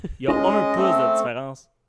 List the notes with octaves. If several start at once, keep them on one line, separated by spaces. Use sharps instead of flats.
G#3 C#4 D#5
A3 C4